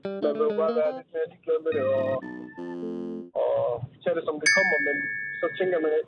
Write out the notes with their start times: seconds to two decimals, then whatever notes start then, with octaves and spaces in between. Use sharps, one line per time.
0.05 G3
0.23 A3
0.35 A3
0.50 G#3
0.68 A#3
0.85 C4
1.72 D#1 G#2 D#6 A#6
1.95 D#1
2.22 B1 A5
2.57 F2
2.82 A3
4.46 G#6 A6 C#7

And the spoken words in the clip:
man vil jo bare være lidt mere ligeglad med det, og, og tage det som det kommer, men så tænker man